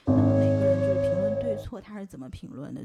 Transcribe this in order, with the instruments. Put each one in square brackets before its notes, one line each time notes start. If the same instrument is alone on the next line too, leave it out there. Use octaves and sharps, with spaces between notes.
[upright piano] G#1 [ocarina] C#5